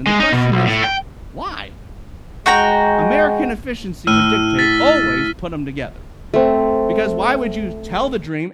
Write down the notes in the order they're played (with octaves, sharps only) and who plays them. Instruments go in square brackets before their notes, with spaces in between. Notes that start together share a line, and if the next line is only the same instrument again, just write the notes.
[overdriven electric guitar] G#3
D#4
B2
B1
A2
G5
[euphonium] G#3 [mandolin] F#4 G5 A#5
[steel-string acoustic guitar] A2 [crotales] E6 F6 D#7
[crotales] A6 B6
[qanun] A3 C4